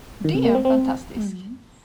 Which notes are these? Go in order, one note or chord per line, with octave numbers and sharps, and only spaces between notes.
D#3
C3
A#3
C4
C4